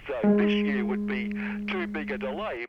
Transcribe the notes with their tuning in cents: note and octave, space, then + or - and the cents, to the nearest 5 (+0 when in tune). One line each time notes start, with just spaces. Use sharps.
G#3 -10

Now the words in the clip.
uh, this year would be too big a delay,